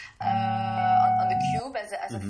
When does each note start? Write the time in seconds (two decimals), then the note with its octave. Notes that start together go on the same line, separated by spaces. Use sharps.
0.21 A2 F#3 A3 G5
0.78 F#5
1.35 F2 C#3 F#3 B3